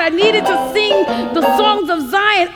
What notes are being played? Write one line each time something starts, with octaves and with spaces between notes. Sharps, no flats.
F3 F#3 C4 E4
C4 C5 B5
D5 A5
A#3 B3
B3 C4 C#5 A5 A#5